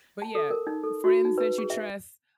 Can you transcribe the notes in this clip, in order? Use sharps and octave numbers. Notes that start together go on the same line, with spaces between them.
A5
A4
A#4
D#4
A4
F#4
D#4
B4
G#4
E5